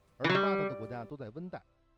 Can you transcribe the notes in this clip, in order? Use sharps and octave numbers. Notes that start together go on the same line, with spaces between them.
E3
F#3
G3